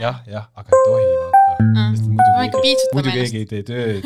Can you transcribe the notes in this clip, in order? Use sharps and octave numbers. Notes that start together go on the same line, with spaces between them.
C5
G5
A2
F#5
C5